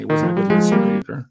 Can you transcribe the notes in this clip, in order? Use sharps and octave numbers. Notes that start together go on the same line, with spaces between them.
D#3
F3
G3
F3 G#3
G3 A#3